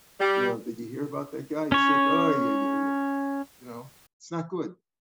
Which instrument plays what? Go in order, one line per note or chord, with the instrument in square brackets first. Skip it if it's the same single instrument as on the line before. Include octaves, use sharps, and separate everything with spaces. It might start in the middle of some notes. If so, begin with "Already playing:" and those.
[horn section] G3
[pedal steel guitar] C#4 C#5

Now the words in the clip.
you know, did you hear about that guy? He's sick. Oh, yeah, yeah, yeah, yeah. You know, it's not good.